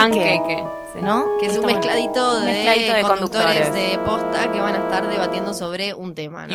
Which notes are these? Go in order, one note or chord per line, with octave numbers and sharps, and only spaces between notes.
D#4
E3
D#5
D5
G#4
C#6
D#5
E4
D#3
D#4
F#5
F3 G#3 A#3 E4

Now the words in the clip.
Panqueque. Sí. ¿No? Que es un bueno. mezcladito de, Un mezcladito de conductores, conductores. de posta que van a estar debatiendo sobre un tema, ¿no?